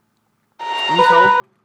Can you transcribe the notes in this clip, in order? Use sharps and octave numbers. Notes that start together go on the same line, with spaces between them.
A#5
B4